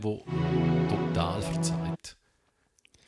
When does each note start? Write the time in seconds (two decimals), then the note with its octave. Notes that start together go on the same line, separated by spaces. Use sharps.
0.25 E2 C#3 E3 F#4
0.98 F#2 E3